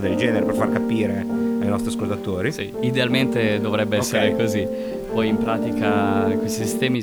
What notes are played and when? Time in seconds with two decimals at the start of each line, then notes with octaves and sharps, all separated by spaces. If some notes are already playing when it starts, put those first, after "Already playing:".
Already playing: C4 D#4
0.09 A#3 D4
0.33 A3 C4
0.58 G3 A#3
1.29 G3 A#3
2.02 G3
2.74 A3
3.10 G3 A#3
3.46 G3 A#3
4.18 A3 C4
4.91 G3
5.09 A3
5.27 G3 A#3
5.45 A#3 D4
5.63 A#3 D4
5.82 A3
5.99 G3 A#3
6.17 A3
6.35 A3
6.59 G3 A#3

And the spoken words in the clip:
del genere per far capire ai nostri ascoltatori. Sì, idealmente dovrebbe essere così. Poi in pratica questi sistemi